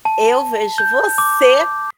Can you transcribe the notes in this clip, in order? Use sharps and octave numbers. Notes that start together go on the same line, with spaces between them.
A5
G6
D6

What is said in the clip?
Eu vejo você